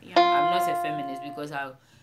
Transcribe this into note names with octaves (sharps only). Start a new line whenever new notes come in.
F4